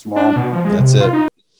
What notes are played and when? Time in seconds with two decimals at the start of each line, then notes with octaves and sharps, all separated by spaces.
0.16 D4
0.36 B2
0.53 F3
0.65 G#3
0.79 C3
1.00 F4
1.13 D#4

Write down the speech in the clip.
tomorrow That's it.